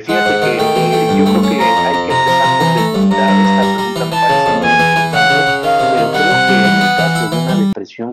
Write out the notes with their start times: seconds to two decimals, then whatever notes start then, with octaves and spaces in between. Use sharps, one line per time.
0.09 G#3 F#5
0.25 G#2
0.42 D#3
0.59 A3 G5
0.76 E3
0.93 A3
1.09 G2
1.26 A3
1.43 C#4
1.60 F3 A#5
1.77 F2
1.94 F2
2.10 C3 A#5
2.27 F3
2.44 C3
2.61 E3
2.77 A3
2.94 G2
3.11 G2 A#5
3.28 G2
3.45 G2
3.62 G3
3.78 G3
3.96 E3
4.12 E3 A5
4.29 C#3
4.46 F2
4.62 E2 G#5
4.80 E3
4.96 E3
5.13 C#3 F#5
5.30 C#3
5.47 C#3
5.63 D#3 F5
5.80 C3
5.97 D#3
6.14 G3 F#5
6.31 C3
6.47 G3
6.65 E3
6.81 B3
6.98 E3
7.15 E4
7.32 E3
7.49 G3